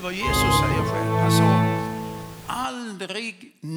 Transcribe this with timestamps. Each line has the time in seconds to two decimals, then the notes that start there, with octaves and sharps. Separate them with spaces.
0.23 G#1 C#2 G#4 C6
0.74 A2 E3 A3